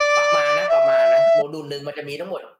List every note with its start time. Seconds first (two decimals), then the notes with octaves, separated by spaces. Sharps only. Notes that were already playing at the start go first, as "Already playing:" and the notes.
Already playing: D5
0.68 E5